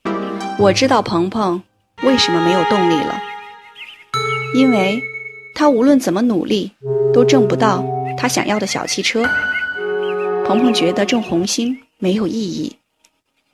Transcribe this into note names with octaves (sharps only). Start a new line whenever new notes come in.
G3 G#3 A#3 C4 E4 G4
G5
G#2
G#4 A#4
C3 G#4 A4 E6 C#7
C3 G#4
C4
F#5
F#6
F#3 F#4 G#4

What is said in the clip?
我知道鹏鹏为什么没有动力了，因为他无论怎么努力都挣不到他想要的小汽车。鹏鹏觉得挣红星没有意义。